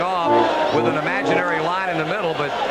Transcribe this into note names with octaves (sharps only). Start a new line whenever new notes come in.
A#2 D4
E4
D#4
A#2 D4
C#4
C4
C3 D#3 C#4
D4